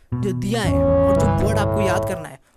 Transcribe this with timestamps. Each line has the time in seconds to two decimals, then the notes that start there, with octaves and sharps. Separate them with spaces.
0.12 B2
0.64 G#1 E2 C#4
1.16 G1 C2 E3
1.45 A2